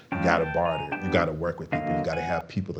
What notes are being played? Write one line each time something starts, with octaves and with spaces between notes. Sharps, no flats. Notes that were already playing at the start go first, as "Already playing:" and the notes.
F3 G#3 C#4 G5 A5
G5 A5
G#5 A#5
G3 B3 D4 G5 A5
D3 F#3 A#3 D#5 F5
F#5 G#5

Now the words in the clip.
You got to barter, you got to work with people, you got to have people